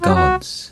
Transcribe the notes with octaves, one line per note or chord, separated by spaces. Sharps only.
F4
G4
F#4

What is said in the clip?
gods,